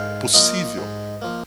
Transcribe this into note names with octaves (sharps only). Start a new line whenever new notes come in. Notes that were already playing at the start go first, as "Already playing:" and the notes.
Already playing: G#2 F5
F3 A#3 D#5
G#2
F3 A#3